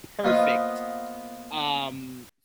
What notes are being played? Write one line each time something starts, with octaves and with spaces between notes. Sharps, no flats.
A#3 B3 F4 C5 D#5 F5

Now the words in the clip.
perfect um